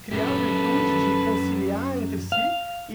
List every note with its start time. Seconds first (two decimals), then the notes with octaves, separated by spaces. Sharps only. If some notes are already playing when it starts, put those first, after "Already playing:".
0.11 F#2 G4 A4 B4
2.32 F5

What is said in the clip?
criar a virtude de conciliar entre si e